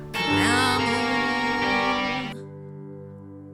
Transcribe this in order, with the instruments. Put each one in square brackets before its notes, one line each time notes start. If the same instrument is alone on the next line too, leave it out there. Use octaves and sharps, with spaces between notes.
[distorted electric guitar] A4 [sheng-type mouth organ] A#4 G#5 C#6
[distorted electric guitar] A#3
G4 D5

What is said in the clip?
krámům.